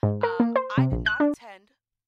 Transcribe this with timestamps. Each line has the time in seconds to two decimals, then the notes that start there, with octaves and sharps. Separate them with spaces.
0.03 G#2
0.23 A#4
0.40 A#3
0.56 C5
0.78 C3
0.92 A#1
1.06 F#6
1.20 D4